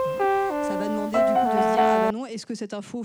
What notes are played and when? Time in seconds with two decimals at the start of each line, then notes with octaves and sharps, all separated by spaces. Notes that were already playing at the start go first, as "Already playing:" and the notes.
Already playing: C5
0.20 G4
0.51 D4
1.14 C4 E5
1.35 F#5
1.46 A3
1.57 F#5
1.77 A3 F#5